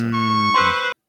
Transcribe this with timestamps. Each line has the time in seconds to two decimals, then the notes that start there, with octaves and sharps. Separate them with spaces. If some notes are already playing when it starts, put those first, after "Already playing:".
0.13 C#6
0.54 B4 C5 C6 E6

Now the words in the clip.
Mm,